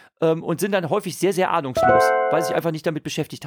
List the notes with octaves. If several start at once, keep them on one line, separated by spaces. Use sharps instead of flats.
E5
F#5
C5
A4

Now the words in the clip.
ähm, und sind dann häufig sehr, sehr ahnungslos, weil sie sich einfach nicht damit beschäftigt